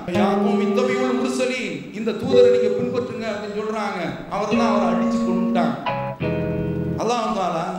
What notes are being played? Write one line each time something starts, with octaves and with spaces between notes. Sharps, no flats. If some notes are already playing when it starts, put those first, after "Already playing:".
G#3 G4
G4 B4
A#3 C#5
C2 C#5 E5 G#5 B5
F2 C3 E3 G#3 D#4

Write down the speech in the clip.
யா கோமி தபியுல் முர்சலின் இந்த தூதரை நீங்க பின்பற்றுங்க அப்படின்னு சொல்றாங்க. அவரை தான் அவரை அடிச்சு கொண்டுட்டாங்க அல்லாஹ் தாலா